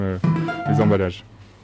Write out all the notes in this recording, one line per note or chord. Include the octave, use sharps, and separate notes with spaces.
E3
E4
F5
D3
E3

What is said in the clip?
euh, les emballages.